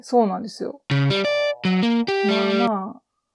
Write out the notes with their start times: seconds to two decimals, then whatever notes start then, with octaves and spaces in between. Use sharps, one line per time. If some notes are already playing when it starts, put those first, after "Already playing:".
0.91 C#3
1.10 G3
1.25 D5
1.65 F#3
1.83 A#3
2.08 G4
2.29 G3